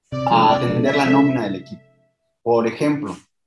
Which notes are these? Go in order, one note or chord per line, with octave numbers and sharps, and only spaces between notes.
C3 D5
F3 G#3 D4 A4
C3 D5
F3 G#3 D4 A4
C3 E5
F3 G#3 D4 A4
C3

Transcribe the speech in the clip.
a atender la nómina del equipo, por ejemplo,